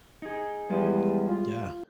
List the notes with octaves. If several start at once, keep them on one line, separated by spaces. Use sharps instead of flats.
D#4 G#4
E2 F3 G3 G#3
F4